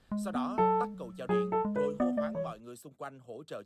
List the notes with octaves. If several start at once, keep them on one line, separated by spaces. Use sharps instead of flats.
G#3
B3
F#3 A4
G#3
F#3
F#3 G#4
A4
G#3
B4
B3 D5
A3 D5
E3 C#5